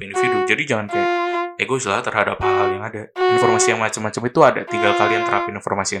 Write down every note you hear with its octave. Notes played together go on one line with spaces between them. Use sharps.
F#4
F4
F#4
F#4
F4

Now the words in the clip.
individu. Jadi jangan kayak egois lah terhadap hal-hal yang ada. Informasi yang macam-macam itu ada. Tinggal kalian terapin informasi